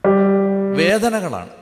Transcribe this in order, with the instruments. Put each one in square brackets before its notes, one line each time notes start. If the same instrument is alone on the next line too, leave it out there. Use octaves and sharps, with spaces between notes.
[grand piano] G3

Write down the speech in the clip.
വേദനകളാണ്.